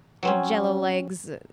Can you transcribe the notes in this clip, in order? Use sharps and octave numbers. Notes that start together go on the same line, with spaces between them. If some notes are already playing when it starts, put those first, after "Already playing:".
F#3 C4 C#4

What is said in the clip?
jello legs,